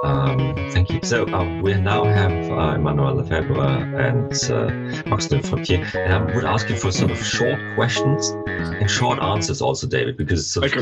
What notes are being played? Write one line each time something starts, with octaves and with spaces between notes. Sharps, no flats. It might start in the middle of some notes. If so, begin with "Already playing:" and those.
Already playing: B4 D#5 A#5 C#6
C#3
C#3
D#3
C#3
E3
F#3
E3
E3
E3
F#3
E3 G#4 D#5 F#5 C#6
E3
F#3
E3
C#3
E3
F#3
E3
C#3
G#4 C#5 E5 G#5
C#3
B2
B2
D#3
E3
E3
D#3
F#3
E3
D#3
G#2
F#2 A#4 C#5 F#5 A#5
E2
F#2
F#2
G#2
A#2
A#2
B2
A#2
G#2
G#2
E4 G#4 D#5 G#5 C#6
F#2
E2
F#2
G#2
B2
C#3
D#3
E3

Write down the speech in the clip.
Um, thank you. So uh, we now have uh, Emmanuel Lefebvre and uh, Max de Fortier, and I would ask you for sort of short questions and short answers also, David, because sort of okay.